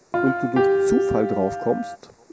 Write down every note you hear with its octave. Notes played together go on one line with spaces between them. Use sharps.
F4
G4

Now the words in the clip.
und du durch Zufall drauf kommst,